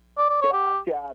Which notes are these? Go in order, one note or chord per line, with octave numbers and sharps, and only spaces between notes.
D5
D5
C#5
G4